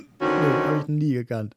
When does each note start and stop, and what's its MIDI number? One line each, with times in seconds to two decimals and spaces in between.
0.22 0.80 50
0.22 0.80 51
0.22 0.80 60
0.22 0.80 61
0.22 0.80 63
0.22 0.80 66